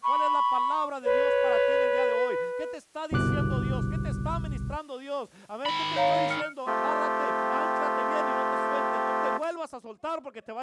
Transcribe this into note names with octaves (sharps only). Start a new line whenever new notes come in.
B5 C#6
B4 C#5
G1 C2 B2 D6 F#6
D#3 B5
C#5 F5 A#5
F6 C#7
A3 C4 F4 G4